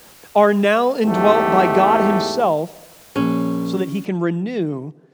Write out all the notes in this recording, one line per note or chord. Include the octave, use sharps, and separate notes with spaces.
E2 G#2 A3 G4
A#1 C#4